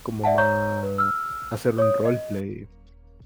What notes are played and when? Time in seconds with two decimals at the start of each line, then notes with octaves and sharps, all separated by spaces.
0.24 D5 E5 F#5 A5
0.38 C#5 A#5 C#6 G6
0.83 B4
0.98 E6 F6
1.78 C#5 D#6
2.05 D#5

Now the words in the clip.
como más hacer un roleplay.